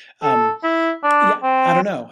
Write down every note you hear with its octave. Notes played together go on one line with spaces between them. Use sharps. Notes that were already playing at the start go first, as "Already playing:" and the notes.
A4
E4
D4
C4